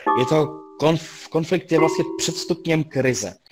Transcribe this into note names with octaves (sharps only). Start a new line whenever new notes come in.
D#4 G4 D6 D#6
E4 F#4 G4 B5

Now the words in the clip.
Je to konf, konflikt je vlastně předstupněm krize.